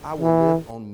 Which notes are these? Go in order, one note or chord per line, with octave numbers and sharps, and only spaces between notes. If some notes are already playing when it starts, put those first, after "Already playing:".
E3